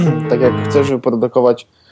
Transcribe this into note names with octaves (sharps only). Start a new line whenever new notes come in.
D#3
A3
G#2
A3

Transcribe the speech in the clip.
tak jak chcesz wyprodukować